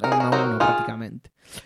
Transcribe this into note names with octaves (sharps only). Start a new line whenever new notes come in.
D#3 A#4
G#4
F#4 A#4
F#3 C4 D#4 F#4 A#4
D#3 F4 G#4